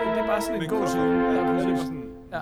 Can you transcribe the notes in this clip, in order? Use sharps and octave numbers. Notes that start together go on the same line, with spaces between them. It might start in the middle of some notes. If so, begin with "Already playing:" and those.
Already playing: A3 E4 A#4 E5
C4 F4 A4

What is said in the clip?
det er bare sådan en Med god kuffert. scene. Ja, Ja, ja, det er sådan, Ja.